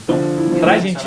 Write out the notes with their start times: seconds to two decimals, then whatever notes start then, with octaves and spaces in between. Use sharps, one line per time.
0.09 D3 F3
0.38 E4
0.47 E3
0.52 F3
0.65 A3